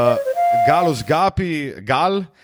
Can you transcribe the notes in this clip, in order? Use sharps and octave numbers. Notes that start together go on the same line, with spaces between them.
D#5
C#5
C5
F5